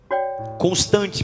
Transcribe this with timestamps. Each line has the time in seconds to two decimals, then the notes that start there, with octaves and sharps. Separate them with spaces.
0.11 F#4 C#5 D5 G5